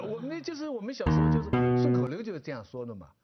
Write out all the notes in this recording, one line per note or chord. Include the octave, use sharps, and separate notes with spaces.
D#2
B2